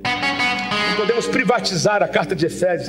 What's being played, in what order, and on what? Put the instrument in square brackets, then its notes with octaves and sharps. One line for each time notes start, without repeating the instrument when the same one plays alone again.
[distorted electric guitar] B3
C#4
B3
G#3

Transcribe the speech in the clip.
não podemos privatizar a carta de Efésios.